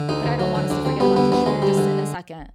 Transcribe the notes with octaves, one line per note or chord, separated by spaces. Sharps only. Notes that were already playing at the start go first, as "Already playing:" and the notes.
Already playing: D3
D2 D#4
D2
F#3
D3
D2 D4
D2 C4
G3 B3
D3 B3
D2 B3
D2 G#3
G3
D3